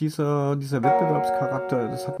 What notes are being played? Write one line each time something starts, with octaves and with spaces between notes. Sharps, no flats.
F#3 A#3